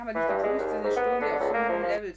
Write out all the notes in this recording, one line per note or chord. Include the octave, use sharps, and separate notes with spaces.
E3
G2
G#3
D#2
G#2
B3
D3
C#2
A#3
F3
F3